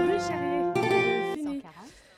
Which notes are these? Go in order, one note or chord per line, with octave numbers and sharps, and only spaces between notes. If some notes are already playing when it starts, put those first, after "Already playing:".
Already playing: G2 F3 F4
F3
F3 G4
A4
G4